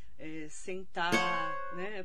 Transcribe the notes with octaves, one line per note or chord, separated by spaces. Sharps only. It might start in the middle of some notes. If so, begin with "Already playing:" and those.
C5 C#5 F#5